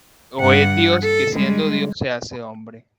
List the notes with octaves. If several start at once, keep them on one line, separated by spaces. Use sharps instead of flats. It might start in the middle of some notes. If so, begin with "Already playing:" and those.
G2 F#5
A4
G3 G#3